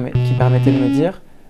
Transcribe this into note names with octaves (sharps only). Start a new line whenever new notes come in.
B2
B2
C#4